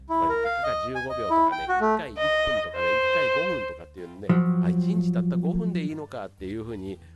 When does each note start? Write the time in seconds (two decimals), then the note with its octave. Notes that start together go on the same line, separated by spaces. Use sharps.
0.09 E4
0.29 A#4
0.44 F5
0.63 D#5
0.95 G#5
1.10 D#5
1.30 E4
1.52 G5
1.68 F#4
1.80 A3
2.17 D#5
2.76 C5
4.29 F3 F#3